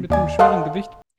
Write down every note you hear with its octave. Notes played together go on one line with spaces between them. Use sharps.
D#2 D5 G#5
A4 D#5 F5 F#5 C6